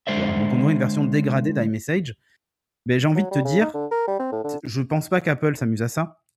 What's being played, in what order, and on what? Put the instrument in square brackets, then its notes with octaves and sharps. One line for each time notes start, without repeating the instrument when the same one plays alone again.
[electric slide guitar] D3 G#3 C5 D5 E5
[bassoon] F#3
G3
C#3
D#4
D3
A#4
G3
C4
A2
D3